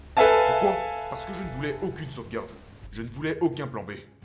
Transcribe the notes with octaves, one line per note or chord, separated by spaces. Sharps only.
A4 B4 E5 F5 G#5 A5